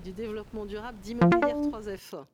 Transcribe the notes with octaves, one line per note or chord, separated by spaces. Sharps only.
F3
F4
D4